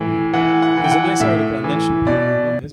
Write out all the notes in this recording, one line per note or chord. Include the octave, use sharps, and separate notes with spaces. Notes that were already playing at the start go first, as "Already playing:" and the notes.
Already playing: A2 E3
E3 F#5
F#5
E3
G5
F#5
A2 E5
E3
B2 D5